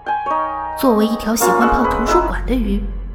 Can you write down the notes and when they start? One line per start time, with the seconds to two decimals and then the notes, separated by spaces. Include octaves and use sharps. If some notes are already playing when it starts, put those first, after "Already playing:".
0.06 G5 G#5
0.26 D#4 C#5
1.40 A#3 C#4 F4 C5
1.61 G#3 F#5 E6
1.84 G#4 B4 B5
2.08 D#4 E4 G#4 E5